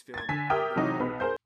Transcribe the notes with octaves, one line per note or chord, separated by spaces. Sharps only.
G#6 A6
D3 G#5 B6
G4 A#4 E5 G5 D#6 F6
C3 E3 F#3 D#4 F#4 G4
B1 B3 B5
G#4 A#4 C5 G6